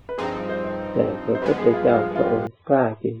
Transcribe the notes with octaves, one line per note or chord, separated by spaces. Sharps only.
B4
G2 F3 C4 D#4 G#4
C5
C5
C5
G2 F3 G#3 B3 B4
G#4
F4
F4
F4
G4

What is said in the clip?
แต่พระพุทธเจ้าพระองค์กล้าจ